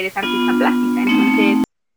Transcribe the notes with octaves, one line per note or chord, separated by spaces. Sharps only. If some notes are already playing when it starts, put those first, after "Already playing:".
B3 D4 F4
A3 C4 D#4